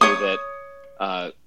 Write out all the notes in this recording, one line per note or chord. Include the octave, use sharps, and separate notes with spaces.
C#5 D#6